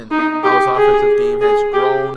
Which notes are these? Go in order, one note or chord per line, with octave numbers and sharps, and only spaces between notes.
D#4
G4
G#4
G#4
G4